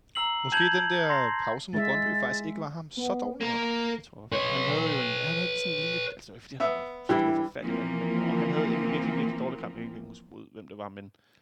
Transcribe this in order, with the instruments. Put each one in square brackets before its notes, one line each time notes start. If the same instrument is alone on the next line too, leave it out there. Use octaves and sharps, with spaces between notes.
[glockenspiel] A#5 E6 C7 F#7
A5 G6 G#6 F7 F#7
A#5 C6 A6 A#6 C7
[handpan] G#3 E5 [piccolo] A6
[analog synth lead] B3
[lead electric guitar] A#3 A#4
[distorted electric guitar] B4 C#5
[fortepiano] B3 E5
[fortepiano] E3 [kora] G3 D4 E4
[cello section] E3 F3 A#3 C4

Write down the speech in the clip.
Måske den der pause mod Brøndby faktisk ikke var ham så dårlig. Nej, det tror jeg var fint. Han havde jo en, han havde lige sådan en lille, altså ikke fordi han var spillet forfærdelig ringe, men åh, han havde en virkelig, virkelig dårlig kamp. Jeg kan ikke huske, ud, hvem det var, men